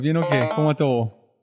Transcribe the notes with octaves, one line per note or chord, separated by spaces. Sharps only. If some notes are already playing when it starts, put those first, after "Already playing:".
F3
G#3
D#3
A3